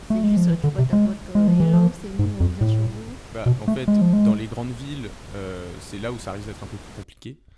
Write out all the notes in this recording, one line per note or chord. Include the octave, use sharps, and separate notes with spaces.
A3
G#3
F3
E3
D3
C3
G#3
G#3
F3
E3
F3
G#2
F2
A2
B2
A3
G#3
F3
G#3